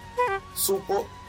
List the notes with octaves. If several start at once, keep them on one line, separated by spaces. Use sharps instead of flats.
B4
G4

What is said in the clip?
supo,